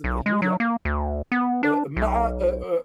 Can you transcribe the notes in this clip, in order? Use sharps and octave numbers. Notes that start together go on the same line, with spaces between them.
B1
G#3
F#3
A#3
D2
B3
D4
B1